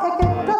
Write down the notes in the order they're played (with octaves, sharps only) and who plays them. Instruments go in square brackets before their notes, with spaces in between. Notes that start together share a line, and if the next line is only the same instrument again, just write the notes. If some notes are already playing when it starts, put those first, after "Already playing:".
[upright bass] G2 [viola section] D#3 A3 C4